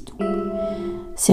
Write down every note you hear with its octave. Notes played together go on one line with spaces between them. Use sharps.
G3 G#3 F4 E5